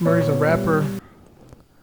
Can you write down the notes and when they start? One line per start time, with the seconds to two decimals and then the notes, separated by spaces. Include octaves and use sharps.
0.05 A#2 C#5
0.26 B3
0.48 G3
0.68 G3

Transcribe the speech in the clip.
Murray's a rapper.